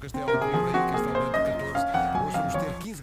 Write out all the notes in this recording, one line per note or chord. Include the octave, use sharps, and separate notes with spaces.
C4
A#4
C3
G#4
F3 G#4
C4 F#4
A#3 G#4
A#3 C5
F#2 D#5
F4
C#4 F5
F2 F#5
F#3 G#5
F2 F5
F3 C#5